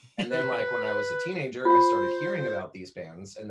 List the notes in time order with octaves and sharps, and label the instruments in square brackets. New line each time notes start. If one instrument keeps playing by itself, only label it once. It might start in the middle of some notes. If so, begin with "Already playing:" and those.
[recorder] B4
[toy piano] F4 [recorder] C5